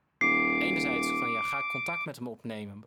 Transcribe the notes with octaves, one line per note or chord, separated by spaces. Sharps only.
D#1 D6 C7